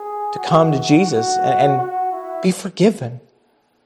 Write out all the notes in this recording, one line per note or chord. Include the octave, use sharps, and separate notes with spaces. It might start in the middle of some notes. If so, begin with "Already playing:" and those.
Already playing: G#4
F#4
F#4
F#4
E4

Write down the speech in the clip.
to come to Jesus and, and be forgiven.